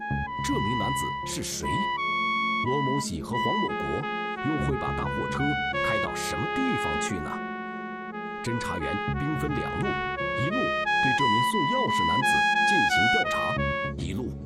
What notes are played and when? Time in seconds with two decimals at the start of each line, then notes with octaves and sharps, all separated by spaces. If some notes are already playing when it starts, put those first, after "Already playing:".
Already playing: G#5
0.27 B5
1.64 B5
1.98 C#6
2.66 B5
3.34 B5
3.69 G#4
4.02 G#4
4.37 F#4
4.72 G#4
5.05 B4
5.39 F#5
5.74 C#5
6.07 G#4
7.10 F#4
8.12 G#4
8.46 B4
8.80 G#4
9.14 F#4
9.49 G#4
9.83 F#4
10.17 C#5
10.51 D#5
10.86 G#5
11.19 B5
11.53 B5
11.88 B5
12.22 G#5
12.55 G#5
12.90 F#5
13.25 D#5
13.58 C#5